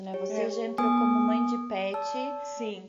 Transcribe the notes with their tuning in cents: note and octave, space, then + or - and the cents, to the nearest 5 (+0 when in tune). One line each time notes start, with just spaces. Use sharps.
G4 +30 C#5 +0
B3 -35 G#5 +0 D#6 -20
D5 -35 A5 -15 E6 +0